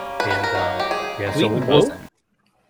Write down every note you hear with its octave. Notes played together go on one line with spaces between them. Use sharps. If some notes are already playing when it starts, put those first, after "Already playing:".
Already playing: G3 A#3 C#4
B4
B4
A#4
F#3 A#3 D#4
G4
G#4
G#3 C4 D#4
E4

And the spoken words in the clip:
and um, yeah. Can So we we'll, vote?